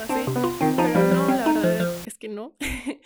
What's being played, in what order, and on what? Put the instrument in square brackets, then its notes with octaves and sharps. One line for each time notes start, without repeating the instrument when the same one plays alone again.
[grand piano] C4 [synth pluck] D4
[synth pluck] C3
[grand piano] B3
[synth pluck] F4
[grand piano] D#3 [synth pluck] C4
[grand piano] F3 [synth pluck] D#4
[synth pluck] F3 [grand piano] G3
[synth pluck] F3
C4
D#4
F3
F3